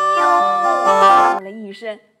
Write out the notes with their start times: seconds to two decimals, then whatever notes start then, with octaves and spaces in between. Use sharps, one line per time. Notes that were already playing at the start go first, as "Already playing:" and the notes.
Already playing: D5
0.16 D4 F4
0.40 G3
0.63 C4 F4
0.86 G3 A4
1.01 G4
1.09 C4 F4
1.17 A4